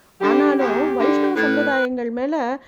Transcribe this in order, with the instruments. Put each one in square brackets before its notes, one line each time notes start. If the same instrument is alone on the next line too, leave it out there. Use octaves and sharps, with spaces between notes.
[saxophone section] D3 G3 G4
E2 G4
D3 G3
A2 B4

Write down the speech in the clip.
ஆனாலும் வைஷ்ணவ சம்பிரதாயங்கள் மேலே